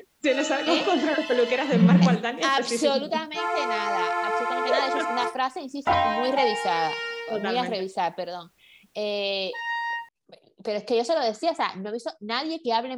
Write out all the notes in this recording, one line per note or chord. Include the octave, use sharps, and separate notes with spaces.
D#5 A5 E6 F#6
E5 A5 B5 C6
F3 F#3 G#3 E4 A#4
F4 A4
D#4 F5 G5 B5 C6 E6
A#4 G#5
A#5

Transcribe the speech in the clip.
¿Tienes algo ¿Eh? contra las peluqueras de Marco Aldani? Absolutamente nada, absolutamente nada. Eso es una frase, insisto, muy revisada. Muy a revisar, perdón. Eh, pero es que yo se lo decía, o sea, no he visto nadie que hable